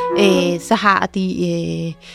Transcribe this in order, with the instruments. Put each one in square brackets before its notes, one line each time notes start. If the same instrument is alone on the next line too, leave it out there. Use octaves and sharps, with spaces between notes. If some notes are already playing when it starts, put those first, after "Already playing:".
Already playing: [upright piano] B4 B5
[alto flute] F4
C#4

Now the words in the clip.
øh, så har de